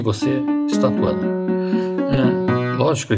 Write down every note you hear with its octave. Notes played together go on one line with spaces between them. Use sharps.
D4
D4
G#3
F#3
F#3
F#3
F#3
C#4
F#3
B2